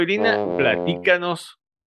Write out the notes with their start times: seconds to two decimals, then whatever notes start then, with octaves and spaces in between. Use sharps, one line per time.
0.17 G#2
0.47 F2